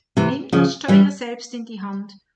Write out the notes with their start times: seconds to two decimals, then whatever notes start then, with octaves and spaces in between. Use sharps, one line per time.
0.17 C3 E3
0.53 C#3 F3
0.88 E3 G3